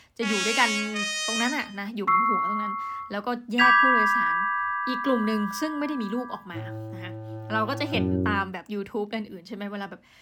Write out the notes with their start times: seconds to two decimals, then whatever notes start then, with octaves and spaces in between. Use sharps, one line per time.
0.23 C#4
0.95 D#5
2.07 C#6 E6 C7
3.58 B5 D6 G6 G#6 B6 F7
6.55 A2
7.94 F#2